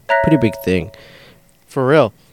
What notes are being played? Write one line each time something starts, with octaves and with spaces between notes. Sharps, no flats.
C#5 E5 A#5 F#6 A#6 B6